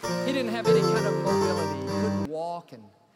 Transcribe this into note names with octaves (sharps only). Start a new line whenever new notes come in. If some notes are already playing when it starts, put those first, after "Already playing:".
A#2 F3 A#4 D5
F2 D3 F3 A4
G4
F4 A4
G4 A#4
G2 D#3 G3 D#4 G4
F4 A4
G4 A#4
G2 D#3 G3